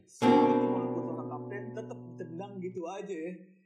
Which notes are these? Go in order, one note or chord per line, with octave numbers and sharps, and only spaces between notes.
B2 A#3 C4 D4